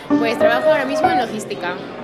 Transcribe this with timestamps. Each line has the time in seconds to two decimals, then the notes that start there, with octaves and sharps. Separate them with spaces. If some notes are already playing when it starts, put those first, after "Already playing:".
0.10 D4
0.40 D#5
1.04 F#5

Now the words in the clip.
pues trabajo ahora mismo en logística,